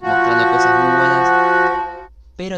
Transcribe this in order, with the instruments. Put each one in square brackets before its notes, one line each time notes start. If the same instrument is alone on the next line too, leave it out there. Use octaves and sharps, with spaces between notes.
[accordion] F3 F#4